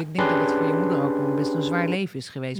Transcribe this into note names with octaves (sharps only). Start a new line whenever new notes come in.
C#4 D4 G4 G#4 B4 C6